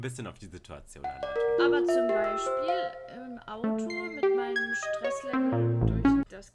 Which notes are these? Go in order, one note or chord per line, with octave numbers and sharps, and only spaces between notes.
F#5
D5
A#4
F4
E5
G4
E6
C5
F5
A3
C7
G4
G#6
D#5
C#5
C4
A#2
A1
C#4